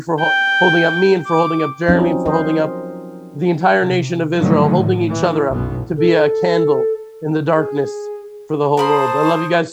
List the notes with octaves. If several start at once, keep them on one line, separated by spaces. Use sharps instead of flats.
G5
D6
F3 F#3 C4 C#4 D#4
A#4 C5 D#5
C3
G2 D3 D#3 F3 F#3 A3
A2
E3
B1 F#2 B3
A4
G#4
A#4 C5 A5 B5 C6 D#6